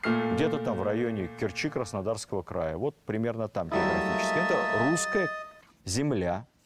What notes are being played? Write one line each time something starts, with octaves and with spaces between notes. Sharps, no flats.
A#2 A3 F6 C7
F#3 G3 A3 A#3 E4 D#5 E5 A6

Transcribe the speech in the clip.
Где-то там в районе Керчи Краснодарского края. Вот примерно там географически. Это русская земля,